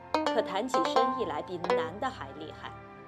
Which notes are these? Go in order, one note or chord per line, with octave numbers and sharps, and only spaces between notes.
D#4
D4
C4
D4
C4
G#3
B3